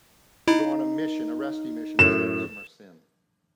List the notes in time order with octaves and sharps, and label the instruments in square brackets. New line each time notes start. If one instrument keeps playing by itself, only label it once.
[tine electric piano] D#4 [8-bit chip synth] E4
[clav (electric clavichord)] F#2 A2 [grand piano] E7